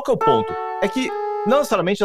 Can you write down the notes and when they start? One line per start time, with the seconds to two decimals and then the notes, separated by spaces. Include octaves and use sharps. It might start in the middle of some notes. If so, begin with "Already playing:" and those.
0.21 A4
0.48 F#4
1.08 G#4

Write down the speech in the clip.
que é o ponto? É que não necessariamente